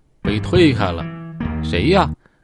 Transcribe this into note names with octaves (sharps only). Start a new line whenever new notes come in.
G2 E3 G3
F2 B2 D3 G#3
F3 C4
E3
D#2 D#3 A#3